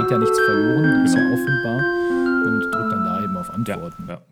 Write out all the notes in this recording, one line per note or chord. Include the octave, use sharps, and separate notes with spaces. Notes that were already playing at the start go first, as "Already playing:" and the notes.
Already playing: F#4 E6
A4
G6
D#4
C4 G6
F4 G#6
F4 G6
F4 G6
C4
F6
A4
A3 E6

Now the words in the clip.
geht ja nichts verloren, die genau. ist ja auffindbar und drückt dann da eben auf Antworten. Ja, ja.